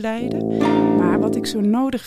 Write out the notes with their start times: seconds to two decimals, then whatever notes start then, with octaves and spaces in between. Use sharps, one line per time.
0.19 A1
0.61 D4 F5 A#5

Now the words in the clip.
leiden. Maar wat ik zo nodig